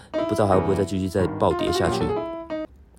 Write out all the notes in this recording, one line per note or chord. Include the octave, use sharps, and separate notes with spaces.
D#4
E4
E2 C#3 E3
G#1 G2 D#3
F4
D#4
F4
F#4
A#1 A#2 F#3 F4
G4
A4
G#4
E4
D#4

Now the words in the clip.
不知道还会不会再继续再暴跌下去。